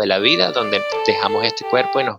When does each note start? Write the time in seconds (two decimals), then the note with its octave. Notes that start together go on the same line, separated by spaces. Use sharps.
0.21 D5
0.56 D5
0.92 A4
1.28 A4
1.64 G4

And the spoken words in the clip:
de la vida donde dejamos este cuerpo y nos